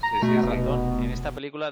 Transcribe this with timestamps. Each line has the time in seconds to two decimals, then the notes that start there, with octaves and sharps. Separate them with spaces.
0.03 A#5
0.22 B2 A3
0.44 F1